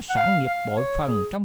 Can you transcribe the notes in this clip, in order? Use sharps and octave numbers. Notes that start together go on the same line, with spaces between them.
F#5
F5
F5
C#5
G#4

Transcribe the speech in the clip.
sản nghiệp bội phần trong